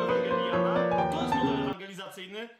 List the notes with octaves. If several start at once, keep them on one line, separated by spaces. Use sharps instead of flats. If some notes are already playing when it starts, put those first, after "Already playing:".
Already playing: F3 A#3 C5 D5
C#4 B4
A#3 C5
F3 C#5
A#3 D5
G#5
D#2 G5
B3
A5
C#3